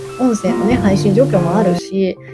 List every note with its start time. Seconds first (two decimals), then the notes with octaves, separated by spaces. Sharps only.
0.05 C#6 E6
0.47 A#3 B3 F4
0.71 C2 F#2 A2
0.90 D3
1.33 F3 G4 G#4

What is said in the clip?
音声のね配信状況もあるし